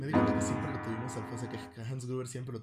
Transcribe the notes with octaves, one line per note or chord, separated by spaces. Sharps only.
F2 G#2 B3 D#4